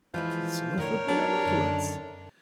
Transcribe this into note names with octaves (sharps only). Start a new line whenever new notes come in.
E3 F3 G#3 E4
A2 D3 A#4 C#5
F#3 B3 C4 D4
F#2 D3 D#3